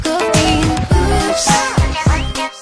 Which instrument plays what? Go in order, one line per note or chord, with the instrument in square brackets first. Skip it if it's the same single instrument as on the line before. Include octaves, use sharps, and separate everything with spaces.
[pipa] A3 E4 A4 [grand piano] E5
[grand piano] D#5
E5
F#5
F#5
A5
F#5
E5
G#5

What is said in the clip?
Oups, j'aime pas l'anglais. 最